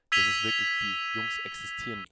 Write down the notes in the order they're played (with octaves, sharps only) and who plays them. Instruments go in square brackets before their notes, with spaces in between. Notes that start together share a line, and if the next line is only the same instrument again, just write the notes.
[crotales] E6 G#6 B6 D#7 F7 G7